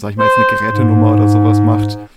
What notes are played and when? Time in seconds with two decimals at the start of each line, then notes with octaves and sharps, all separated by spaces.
0.19 C5
0.66 G#2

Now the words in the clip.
sag ich mal jetzt eine Gerätenummer oder sowas macht,